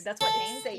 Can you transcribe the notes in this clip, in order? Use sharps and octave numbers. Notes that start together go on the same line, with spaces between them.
A4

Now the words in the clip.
That's why it's Thank safe.